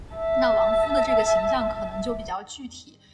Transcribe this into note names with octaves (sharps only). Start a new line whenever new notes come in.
E5 A5